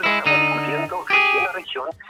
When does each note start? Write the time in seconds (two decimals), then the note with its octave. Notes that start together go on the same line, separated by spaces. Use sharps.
0.03 G#3 E4
0.26 D3 D#4
1.10 G4 G#4